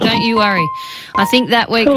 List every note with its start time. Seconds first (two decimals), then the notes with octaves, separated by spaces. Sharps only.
0.14 A#5
0.36 C6
0.57 C6
1.15 C6
1.21 A#5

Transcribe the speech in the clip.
Don't you worry. I think that week Cool.